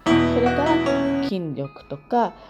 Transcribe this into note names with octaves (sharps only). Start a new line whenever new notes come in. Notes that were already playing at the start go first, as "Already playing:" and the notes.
E2 B2 E4
F#4
E4
C#4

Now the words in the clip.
それから筋力とか、